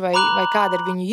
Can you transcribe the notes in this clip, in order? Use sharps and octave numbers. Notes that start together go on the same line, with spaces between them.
A#5 B5 D6 F#6 F#7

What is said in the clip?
vai, vai kāda ir viņu